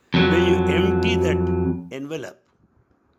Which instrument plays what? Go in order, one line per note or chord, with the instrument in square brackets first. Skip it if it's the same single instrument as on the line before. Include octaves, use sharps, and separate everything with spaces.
[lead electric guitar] F2 F#3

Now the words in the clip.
When you empty that envelope,